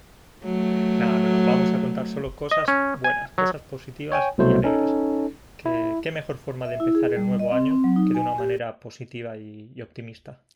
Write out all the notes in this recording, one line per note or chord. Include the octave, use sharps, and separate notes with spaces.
F#3 A3
D#5
C#4
G#5
F#3
C#5 G5 G#5
C2 B2 F#3 A3 C5
C#4 D#4 A4
E4
E5
E4
G#4
G3
D#5
C4
C4
F#3
D#4
G#5
G4